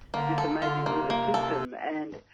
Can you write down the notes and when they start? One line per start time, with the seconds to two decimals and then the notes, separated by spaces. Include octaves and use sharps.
0.14 D3 A#3
0.38 A4
0.61 D3 F4
0.86 C3 A#3
1.10 A#3
1.34 A4